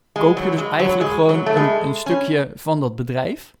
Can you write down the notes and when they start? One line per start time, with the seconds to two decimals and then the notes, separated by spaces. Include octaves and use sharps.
0.16 G#3
0.37 F#3
0.58 G#3
0.79 F#3
1.01 G#3
1.29 F#3
1.46 A3
1.57 G#3
2.06 C#4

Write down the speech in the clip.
koop je dus eigenlijk gewoon een, een stukje van dat bedrijf.